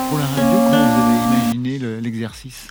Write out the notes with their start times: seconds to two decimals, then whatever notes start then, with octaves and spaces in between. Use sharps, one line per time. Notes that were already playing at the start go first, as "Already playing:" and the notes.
Already playing: C4
0.37 A#3 C#4
0.73 D4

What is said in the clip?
Pour la radio, comment vous avez imaginé le- l'exercice?